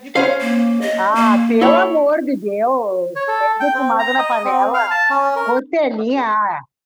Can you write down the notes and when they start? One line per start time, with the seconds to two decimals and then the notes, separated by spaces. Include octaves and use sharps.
0.16 C#4 C5 F5
0.41 A#3
0.82 D#5
1.15 A#3
1.61 E4 A4 C#5
3.16 C#5
3.28 A4
3.60 G5
3.74 C4
3.99 A#5
4.19 D#5
4.45 C4
4.74 F5
4.91 A5
5.10 C#4
5.36 A#4